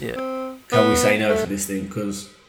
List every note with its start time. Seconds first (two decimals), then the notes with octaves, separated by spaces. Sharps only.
0.16 C4
0.72 B3
1.29 A3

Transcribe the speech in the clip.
Yeah. Can we say no to this thing because